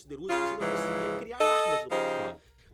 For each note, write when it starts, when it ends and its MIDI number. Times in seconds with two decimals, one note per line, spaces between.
0.29 0.54 49
0.29 0.54 65
0.60 1.19 44
0.60 1.19 49
0.60 1.19 52
0.60 1.19 53
0.60 1.19 56
1.40 1.79 69
1.40 1.79 75
1.91 2.29 49
1.91 2.29 53
1.91 2.29 63
1.91 2.29 67
1.91 2.29 72